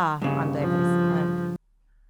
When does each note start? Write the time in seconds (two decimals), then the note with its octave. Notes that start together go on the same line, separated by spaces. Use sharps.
0.22 G2 C#3
0.60 F3